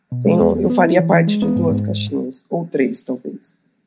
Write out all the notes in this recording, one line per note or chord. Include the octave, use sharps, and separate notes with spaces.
B2
G#3
E2
B3
B3
E4
E3
E3
G#3
B3
G#2
G#2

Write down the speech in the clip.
tenho, eu faria parte de duas caixinhas, ou três, talvez